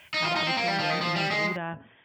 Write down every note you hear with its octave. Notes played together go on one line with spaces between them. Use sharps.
D#4
F4
D#4
C4
A#3
G3
F3
D#3
F3
G3
G#3